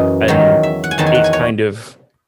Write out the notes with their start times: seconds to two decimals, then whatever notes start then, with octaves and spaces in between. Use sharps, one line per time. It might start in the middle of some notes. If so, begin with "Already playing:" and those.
Already playing: F#2 E3 D#5
0.28 E2 D#3 F#3
0.63 E5
0.84 F#5
0.91 G#5
0.98 E2 D#3 F#3 A5
1.06 G#5
1.15 F#5
1.24 G#5
1.33 C#5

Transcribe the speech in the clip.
and it's kind of